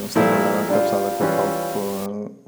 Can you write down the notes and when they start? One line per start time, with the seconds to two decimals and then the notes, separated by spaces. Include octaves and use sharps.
0.16 A#2 F3 A3 E4
0.68 G3 D4 F4
1.20 E3 G3 C#4 F4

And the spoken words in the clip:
Eles também andaram à cabeçada com a, Cal, com a,